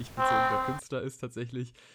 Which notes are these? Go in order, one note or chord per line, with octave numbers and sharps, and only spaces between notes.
C4